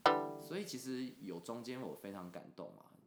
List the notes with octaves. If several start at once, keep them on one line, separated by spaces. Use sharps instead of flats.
D3 E3 G3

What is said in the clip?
所以其实有中间我非常感动啊。